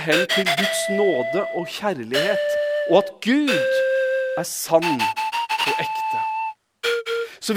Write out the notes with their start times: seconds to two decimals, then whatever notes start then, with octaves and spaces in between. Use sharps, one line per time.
0.12 C5
0.29 E5
0.46 F5
0.57 F5
0.62 E5
2.14 D5
3.48 C5
4.83 A5
4.99 A5
5.17 A5
5.33 A#5
5.50 A5
5.58 A#5
5.66 A5
6.84 A#4
7.06 A#4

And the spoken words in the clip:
hen til Guds nåde og kjærlighet, og at Gud er sann og ekte. Så